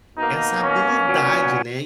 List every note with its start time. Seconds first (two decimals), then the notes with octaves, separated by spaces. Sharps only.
0.17 B2 A#3 D#4
0.62 C#4
1.07 A#2 F#3 B3